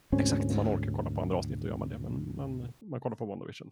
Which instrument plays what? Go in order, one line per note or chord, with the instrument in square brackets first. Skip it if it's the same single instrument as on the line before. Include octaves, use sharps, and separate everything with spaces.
[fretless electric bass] D2 G#2 C4 C#4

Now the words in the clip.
Exakt. Om man orkar kolla på andra avsnitt då gör man det. Men man, man kollar på WandaVision.